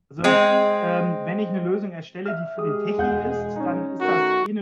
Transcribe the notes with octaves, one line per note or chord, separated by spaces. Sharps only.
G#3 C4
E5 F6
G#3 G4 G#4 D#6
E1 F#5 G6
C#4 D#4
D#3 A3 F#4 A#4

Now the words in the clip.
Also wenn ich eine Lösung erstelle, die für den Techie ist, dann ist das eh eine